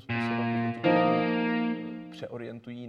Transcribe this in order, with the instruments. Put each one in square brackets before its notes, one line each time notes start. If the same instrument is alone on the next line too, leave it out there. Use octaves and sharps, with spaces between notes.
[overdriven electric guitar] A#2
[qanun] F3 D#4 [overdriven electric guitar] A#3